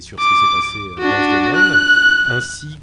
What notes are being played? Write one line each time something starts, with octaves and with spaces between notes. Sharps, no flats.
D6
D4 F#4
F#6